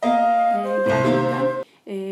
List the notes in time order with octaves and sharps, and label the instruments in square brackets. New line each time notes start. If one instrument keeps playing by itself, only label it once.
[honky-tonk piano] A#3 D#5 [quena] F5
[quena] C5
[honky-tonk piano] C2 A2
C3 D#3 A#3